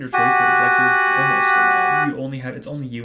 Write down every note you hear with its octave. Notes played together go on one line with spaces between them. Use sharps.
F#4 G4 F#5 G#5